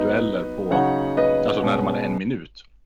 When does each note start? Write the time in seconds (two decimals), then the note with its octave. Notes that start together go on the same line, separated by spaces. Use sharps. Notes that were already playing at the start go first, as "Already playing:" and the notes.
Already playing: F#3 B3 D#4 B4 D#5
0.71 C#3 F#3 D#4 C#5 F#5
1.17 B4 D#5
1.63 B2 G#3 C#4